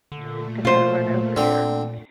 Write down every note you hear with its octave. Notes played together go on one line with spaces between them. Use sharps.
A#2 D3 A3
B2 F4 C5
A#2 D3 C4